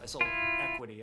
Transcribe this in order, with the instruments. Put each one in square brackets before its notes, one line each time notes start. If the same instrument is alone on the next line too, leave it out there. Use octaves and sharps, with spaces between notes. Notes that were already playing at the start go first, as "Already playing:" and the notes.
[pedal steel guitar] E4 F4